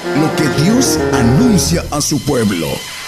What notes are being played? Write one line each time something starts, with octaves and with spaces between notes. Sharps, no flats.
F3
G3
F3
F3
C#3
C#3
A#2
D#3
C#3
C#3
C3
C#3